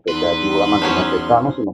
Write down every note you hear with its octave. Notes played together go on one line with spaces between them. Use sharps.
E2 D#4 B4 C6
F3 F#3 C#4